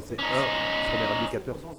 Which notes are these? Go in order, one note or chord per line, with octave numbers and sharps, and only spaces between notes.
C#4 D#4